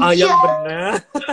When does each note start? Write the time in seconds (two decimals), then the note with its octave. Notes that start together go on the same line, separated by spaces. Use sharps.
0.32 C6
0.40 F#5
0.48 D#5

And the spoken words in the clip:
Ah, yang benar.